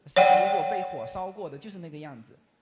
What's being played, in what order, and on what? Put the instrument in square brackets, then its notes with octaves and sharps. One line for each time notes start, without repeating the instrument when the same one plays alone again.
[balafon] C#5 D5 F#5 G5